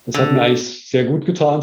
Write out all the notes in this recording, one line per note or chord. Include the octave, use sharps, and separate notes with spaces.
D3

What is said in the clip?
Das hat mir eigentlich sehr gut getan.